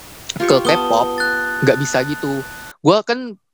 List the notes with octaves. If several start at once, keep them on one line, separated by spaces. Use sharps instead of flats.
F4 G4 C#6
B3 A5 D#6 G7
F#6 A6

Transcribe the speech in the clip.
ke K-pop nggak bisa gitu. Gua kan